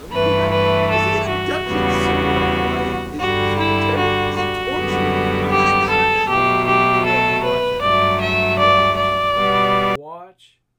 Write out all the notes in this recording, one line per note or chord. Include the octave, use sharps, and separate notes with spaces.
G2 E3 A3 B4
B4
A4
F#4
E2 C#3 G3 B3
G2 D3 G3 F#4
E4
F#4
F#4
F#2 D3 G3 B3
G4
A4
B2 F#3 A3 G4
G4
A4
B4
G2 F#3 A3 D5
E5
D5
D5
B2 G3 B3